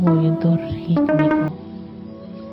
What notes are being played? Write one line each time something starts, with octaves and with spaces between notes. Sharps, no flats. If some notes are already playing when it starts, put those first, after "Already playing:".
E4
D4
D#4
D#4
D#4